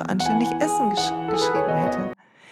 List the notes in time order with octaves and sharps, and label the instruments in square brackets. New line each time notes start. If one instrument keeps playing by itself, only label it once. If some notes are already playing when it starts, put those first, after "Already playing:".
Already playing: [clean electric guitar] E2
[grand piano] F#5
[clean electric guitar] E3 [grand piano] G#5
[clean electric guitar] G#4
[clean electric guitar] E3 [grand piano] F#5
[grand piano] A4
[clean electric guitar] G#4
[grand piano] B4
C#5
[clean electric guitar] B2 [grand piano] D#5
[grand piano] C#5
D#5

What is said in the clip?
Anständig Essen gesch geschrieben hätte.